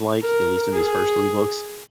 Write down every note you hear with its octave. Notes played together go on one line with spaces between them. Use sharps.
A#4
G#4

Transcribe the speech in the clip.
like at least in these first three books.